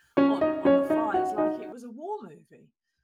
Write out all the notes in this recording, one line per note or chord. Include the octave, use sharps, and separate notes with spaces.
C#4 C#5
D#4 D#5
C#4 C#5
D#4 D#5
F#4 F#5
D#4 D#5